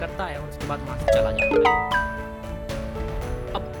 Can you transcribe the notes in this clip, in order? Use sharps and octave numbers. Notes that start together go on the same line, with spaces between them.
C#5 E5
C#5 D#7
D4 G#4 A#4
F#5 A#5 B5 D#6 B6
B5 G6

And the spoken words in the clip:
करता है और उसके बाद वहाँ से चला जाता है। अब